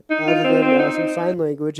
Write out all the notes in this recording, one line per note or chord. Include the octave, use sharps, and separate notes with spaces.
D#4
F4
C4
C4
D#4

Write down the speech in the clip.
other than uh, some sign language.